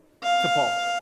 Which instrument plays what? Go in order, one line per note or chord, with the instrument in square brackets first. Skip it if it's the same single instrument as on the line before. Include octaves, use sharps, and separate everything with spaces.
[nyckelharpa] F5